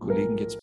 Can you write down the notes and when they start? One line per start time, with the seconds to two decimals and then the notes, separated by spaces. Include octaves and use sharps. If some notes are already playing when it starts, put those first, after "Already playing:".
Already playing: B1 A2 F3
0.10 A#4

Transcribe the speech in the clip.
Kollegen jetzt